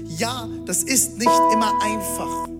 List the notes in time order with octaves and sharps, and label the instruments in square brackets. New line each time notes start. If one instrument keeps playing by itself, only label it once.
[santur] E4 B4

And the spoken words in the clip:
Ja, das ist nicht immer einfach.